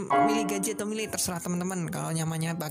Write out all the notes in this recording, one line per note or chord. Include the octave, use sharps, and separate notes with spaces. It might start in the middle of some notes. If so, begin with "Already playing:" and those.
D4 G#4 F5 G#5 B5 C#6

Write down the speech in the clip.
milih gaji atau milih terserah teman-teman. Kalau nyamannya